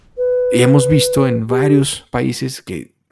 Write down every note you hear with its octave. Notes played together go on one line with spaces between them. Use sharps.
B4
G4